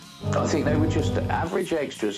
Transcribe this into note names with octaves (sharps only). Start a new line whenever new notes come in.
G2 D3 G#3
G#1 F#2 B2 D#3 G3 B3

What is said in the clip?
I think they were just average extras.